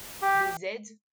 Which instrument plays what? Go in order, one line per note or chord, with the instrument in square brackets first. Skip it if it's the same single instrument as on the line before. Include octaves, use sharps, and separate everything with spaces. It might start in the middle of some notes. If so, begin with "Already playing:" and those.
[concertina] G4